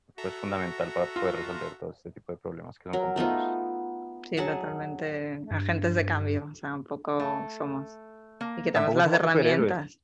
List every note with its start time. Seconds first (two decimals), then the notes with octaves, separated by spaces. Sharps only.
0.18 F#4 A4 E5 A#5
1.16 F4
2.93 F#3 A#4
3.16 A3 B3 D#4 F4
4.37 F#3 G#4 F#5 A5
5.51 G2
7.20 A3
8.41 A#3
8.76 E5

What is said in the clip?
pues fundamental para poder resolver todo este tipo de problemas que son complejos. Sí, totalmente. Agentes de cambio, o sea, un poco somos. Y que tenemos las herramientas.